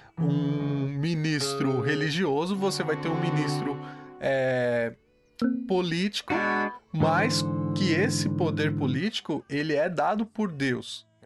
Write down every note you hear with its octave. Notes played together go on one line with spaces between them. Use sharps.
C#3 E3
G#3 C#6
C#3
D3 C4 F#4
A#3 C4
B2 G#3 D4 F#4
G#2 D3 E3 C5